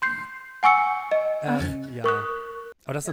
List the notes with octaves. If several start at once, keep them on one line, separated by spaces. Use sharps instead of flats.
C6 G6 C7
F#5 G#5 C#6 E6 C#7
D#5
A#4 C#6 D#6 F#6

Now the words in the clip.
ähm, ja. Aber das ist Ja.